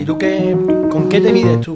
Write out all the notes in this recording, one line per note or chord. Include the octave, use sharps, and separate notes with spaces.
D#4
D#4
F#3
F#3
D#4
D#4
F#3
F#3
A#3
A#2